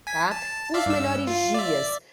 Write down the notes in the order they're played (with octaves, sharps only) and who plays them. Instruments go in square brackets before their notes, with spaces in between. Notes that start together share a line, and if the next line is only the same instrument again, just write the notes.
[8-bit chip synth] G#5 B6
A5
D5 E5 F5
G2 E6
F4
D5 E5